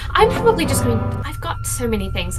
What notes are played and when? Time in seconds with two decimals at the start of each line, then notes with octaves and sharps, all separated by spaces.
0.21 G#2 C3 F3
0.62 F#2 A2 C#3 G3 B3